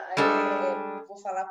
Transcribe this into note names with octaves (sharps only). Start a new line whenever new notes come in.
G3 G#3 D4 A4